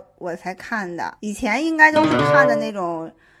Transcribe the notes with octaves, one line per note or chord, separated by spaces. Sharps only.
D#4
D#3
B2
D3